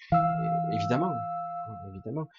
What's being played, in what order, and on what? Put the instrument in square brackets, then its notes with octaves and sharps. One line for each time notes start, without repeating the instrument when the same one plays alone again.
[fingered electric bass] E3 [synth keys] F5 E6